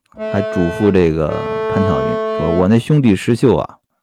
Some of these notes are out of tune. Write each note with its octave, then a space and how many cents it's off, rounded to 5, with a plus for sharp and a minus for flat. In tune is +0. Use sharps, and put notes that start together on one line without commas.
A3 -20
A3 -5